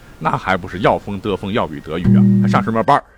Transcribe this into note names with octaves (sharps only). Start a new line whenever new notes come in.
A#2 G3